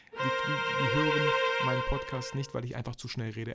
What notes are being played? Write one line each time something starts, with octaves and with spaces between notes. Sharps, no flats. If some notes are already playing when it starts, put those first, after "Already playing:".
A#4 C5